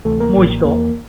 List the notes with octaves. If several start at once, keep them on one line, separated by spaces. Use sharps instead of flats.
D2 C3 E3 A3 A4
A#3 A#4
A1 A2 E3
E2 E3 A#3 A#4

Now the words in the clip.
もう一度